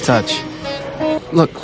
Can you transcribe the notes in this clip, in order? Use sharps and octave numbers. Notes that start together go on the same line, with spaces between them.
D#4
D#4
C#4
B3 D#4